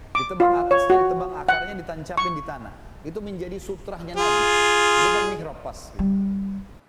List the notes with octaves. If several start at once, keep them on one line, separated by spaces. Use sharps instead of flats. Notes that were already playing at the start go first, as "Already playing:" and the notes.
D6
F4
C#5
F#4
F#5
C#6
F4 G#4
C#3 G3